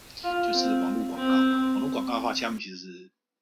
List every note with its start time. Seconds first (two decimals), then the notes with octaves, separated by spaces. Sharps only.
0.24 F4
0.55 C4
1.16 C4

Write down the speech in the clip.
就是网络广告嘛。网络广告的话，他们其实是